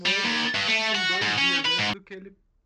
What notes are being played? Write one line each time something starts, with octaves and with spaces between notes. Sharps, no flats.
G3
D#2
G2
A3
F#4
G#2
C#4
B4
G#2